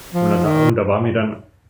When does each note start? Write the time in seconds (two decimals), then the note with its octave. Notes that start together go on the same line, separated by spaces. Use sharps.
0.14 F3
0.45 D#3